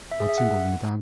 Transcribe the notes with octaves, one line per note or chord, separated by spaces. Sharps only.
E5
G#4
E5
F#5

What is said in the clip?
멋진 곡입니다.